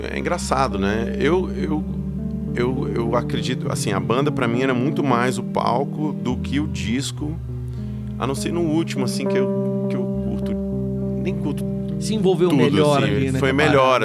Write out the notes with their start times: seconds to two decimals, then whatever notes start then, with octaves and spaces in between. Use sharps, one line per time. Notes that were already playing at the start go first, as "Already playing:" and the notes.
Already playing: C#2
0.13 G3
0.42 C#2
0.71 G3
1.00 G3
1.29 C#2
1.60 F#3
1.89 D3
2.19 A3
2.48 D3
2.77 D3
3.07 D3
3.36 F3
3.65 C3
3.95 A3
4.25 C#4
4.53 C#4
4.83 A3
5.12 G3
5.42 D#3
5.72 D#3
6.01 G3
6.31 E2
6.60 C3
6.89 B2
7.19 C#2
7.49 B2
7.78 G#3
8.08 G#3
8.37 G#3
8.66 C3
8.96 G3
9.25 G3
9.55 C3
9.84 G3
10.14 C#2
10.43 G3
10.72 C3
11.02 G3
11.31 D#3
11.61 G3
11.90 D#3
12.20 F3
12.50 F3
12.79 C#3
13.09 F2
13.38 C#3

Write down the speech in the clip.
É engraçado, né? Eu, eu, eu, eu acredito, assim, a banda pra mim era muito mais o palco do que o disco, a não ser no último, assim, que eu, que eu curto nem curto Se envolveu tudo, melhor assim, ali, né? Foi a melhor, parada.